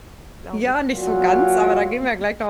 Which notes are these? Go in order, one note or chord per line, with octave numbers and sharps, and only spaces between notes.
A#2 F#3 F4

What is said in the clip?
Ja, ich. nicht so ganz, aber da gehen wir gleich noch